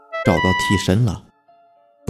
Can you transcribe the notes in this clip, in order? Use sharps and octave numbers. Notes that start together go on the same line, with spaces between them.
E5
C5
B5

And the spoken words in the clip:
找到替身了。